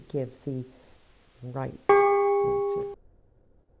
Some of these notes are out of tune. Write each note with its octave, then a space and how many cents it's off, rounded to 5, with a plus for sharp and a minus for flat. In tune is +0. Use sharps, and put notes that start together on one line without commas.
G4 +45 C#6 +0